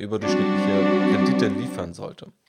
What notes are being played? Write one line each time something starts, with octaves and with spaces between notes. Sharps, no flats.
F#3 G3 C4 D4 F#4